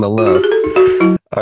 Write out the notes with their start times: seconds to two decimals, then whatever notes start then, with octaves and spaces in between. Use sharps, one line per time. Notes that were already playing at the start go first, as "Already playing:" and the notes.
0.18 F4
0.26 D#4 F#4
0.35 G4
0.44 G#4
0.52 A4
0.64 D#4
0.76 F#4
1.00 F#3 E4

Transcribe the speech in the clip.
the low. Uh,